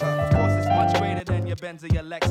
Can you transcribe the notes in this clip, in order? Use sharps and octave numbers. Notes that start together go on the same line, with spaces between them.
D3 D5
E5
G1 E5
F5
F2 G5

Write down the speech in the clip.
Of course, it's much greater than your Benz or your Lex.